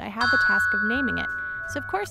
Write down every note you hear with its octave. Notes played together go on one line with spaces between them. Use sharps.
C#6 E6 F#6 G#6